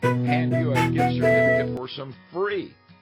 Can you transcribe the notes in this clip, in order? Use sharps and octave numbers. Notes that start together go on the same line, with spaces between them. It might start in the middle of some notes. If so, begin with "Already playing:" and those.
B2 B4
B3 F#5
B2 E5
E2 A5
B3 F#5
A4 E5
B3